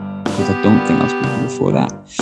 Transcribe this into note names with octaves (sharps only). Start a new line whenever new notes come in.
B3 G4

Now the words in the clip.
because I don't think I'll speak to you before that.